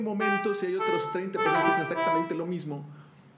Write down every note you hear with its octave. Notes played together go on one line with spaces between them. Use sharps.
G4
A4
A4
G4
E4
G4
E4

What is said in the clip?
momento si hay otros 30 personas que hacen exactamente lo mismo?